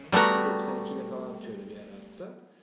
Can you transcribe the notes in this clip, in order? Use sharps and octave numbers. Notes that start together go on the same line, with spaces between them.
G3 A3 B3 F#4 A#5